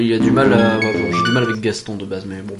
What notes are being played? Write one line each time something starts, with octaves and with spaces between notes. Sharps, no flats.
C2
G#2
G#6
C#7
F2
D6
F#6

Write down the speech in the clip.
il a du mal à. enfin, j'ai du mal avec Gaston de base, mais bon.